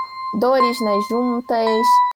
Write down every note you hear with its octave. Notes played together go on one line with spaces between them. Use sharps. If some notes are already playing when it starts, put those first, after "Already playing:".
Already playing: C6
C6
B5